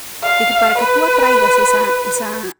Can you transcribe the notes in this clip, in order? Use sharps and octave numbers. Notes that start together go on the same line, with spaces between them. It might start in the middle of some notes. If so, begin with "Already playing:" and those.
F5
B4